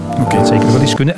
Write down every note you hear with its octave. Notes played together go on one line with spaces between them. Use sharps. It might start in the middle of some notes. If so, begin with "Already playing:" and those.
Already playing: G2 E3 A#3 D4
F5
A5
A2 G3 A#3 D4 G5
A5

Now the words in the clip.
Okay. Zou dat zeker wel eens kunnen.